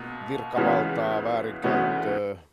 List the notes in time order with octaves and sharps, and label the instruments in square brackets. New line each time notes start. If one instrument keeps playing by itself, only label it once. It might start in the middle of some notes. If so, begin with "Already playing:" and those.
Already playing: [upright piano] C#2 B2 A#3
C#2 C#3 E3 B3 F#4
D2 C#3 E3 B3 F#4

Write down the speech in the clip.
virkavaltaa, väärinkäyttöä,